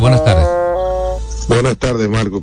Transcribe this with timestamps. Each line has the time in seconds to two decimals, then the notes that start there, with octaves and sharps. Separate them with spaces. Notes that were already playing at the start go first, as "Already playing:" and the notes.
0.04 D#3
0.29 F#3
0.40 F3
0.75 F#3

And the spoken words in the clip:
Buenas tardes. Buenas tardes, Marco.